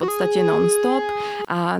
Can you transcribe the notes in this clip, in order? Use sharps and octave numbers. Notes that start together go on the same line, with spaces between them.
F#4
G#4